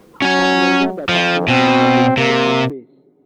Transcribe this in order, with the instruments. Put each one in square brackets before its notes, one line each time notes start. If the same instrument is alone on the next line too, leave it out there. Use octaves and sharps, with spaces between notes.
[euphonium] F#3 [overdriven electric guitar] C#4 G#5
[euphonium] F2 [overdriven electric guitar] F3
[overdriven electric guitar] B2 [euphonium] C4
[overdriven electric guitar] C3 [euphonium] A#3